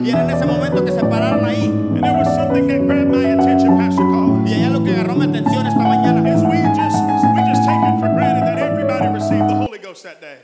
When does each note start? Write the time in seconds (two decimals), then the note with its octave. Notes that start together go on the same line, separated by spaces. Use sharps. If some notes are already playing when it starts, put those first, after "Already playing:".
Already playing: B2
0.13 E2 E5
0.33 D5
0.43 D3
0.48 D5
0.53 C#5
0.72 F#3 B4
0.88 C#5
1.02 A2 D5
1.17 E5
1.31 G#2 D5
1.61 G#2
1.91 E2
2.03 F#5
2.14 E5
2.20 E2
2.26 D5
2.38 C#5
2.50 C#3 B4
2.69 C#5
2.79 F#2
2.89 D5
3.09 F#2 B4
3.24 E5
3.39 F#2 F#5
3.54 E5
3.68 F#3 A5
3.98 F#3 B5
4.27 A2
4.57 E3
4.87 F#3
5.16 D3
5.46 A2 A5
5.66 G#5
5.76 A2
5.85 F#5
6.04 E3 F#5
6.25 E5
6.34 G#2
6.45 F#5
6.64 G#2 G#5
6.79 A5
6.94 G#2 F#5
7.09 G#5
7.23 A2 G#5
7.38 F#5
7.53 A2 G#5
7.68 B5
7.82 G#2 F#5
8.02 E5
8.12 E3
8.22 F#5
8.42 E3 E5
8.54 E5
8.61 D5
8.71 G#2
8.81 C#5
9.01 G#2 F#5
9.21 E5
9.31 G#2
9.41 F#5